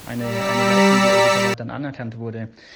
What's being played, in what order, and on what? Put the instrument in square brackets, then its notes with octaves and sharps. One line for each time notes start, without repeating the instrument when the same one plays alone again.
[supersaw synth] G3 D5 A#5 E6 B6 C#7